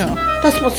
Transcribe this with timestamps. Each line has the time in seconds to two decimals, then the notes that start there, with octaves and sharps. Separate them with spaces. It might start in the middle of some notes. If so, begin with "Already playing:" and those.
0.16 E5
0.27 D#5
0.52 D#5